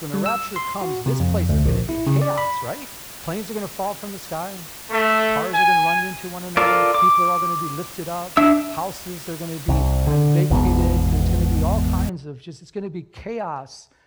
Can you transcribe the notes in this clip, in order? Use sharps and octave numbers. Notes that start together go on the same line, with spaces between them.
G3
E6
C6
F#4
C3
F2
D2
A#1
E4
C#3
D5
B5
A3
G#5
F4 A4 A#4 D5
D6
D4 E5 E6
C2
D3
G#1 E2 G#2 B2